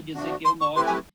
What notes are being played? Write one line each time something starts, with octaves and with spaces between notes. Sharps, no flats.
F3 A3 D4 F#4
C6
C#6
A3 C4 E4 G4 B4 C6
G#5